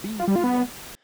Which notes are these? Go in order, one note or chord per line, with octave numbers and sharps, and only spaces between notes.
F4
G3
F4
B3